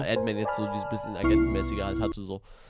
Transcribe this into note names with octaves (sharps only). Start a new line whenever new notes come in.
A#4 C5 G#5
D5 G#5 A5 B5 F6
C2 B3 E4 C#6 F6 C7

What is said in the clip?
Ant-Man jetzt so dieses bisschen Agentenmäßige halt hatte, so.